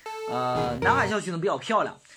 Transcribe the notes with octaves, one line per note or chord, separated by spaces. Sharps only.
A4
A1 D#3 G#4
D#2
F#2 B2 A#4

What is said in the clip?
呃，南海校区呢比较漂亮，